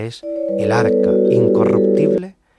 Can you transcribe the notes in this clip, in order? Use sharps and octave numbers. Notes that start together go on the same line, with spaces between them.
E4 D5
C#5
G3 B4
A4
B3 A4
B4
G3
F#4
E4 G4
G3
G4
G3 A4
C#5
G3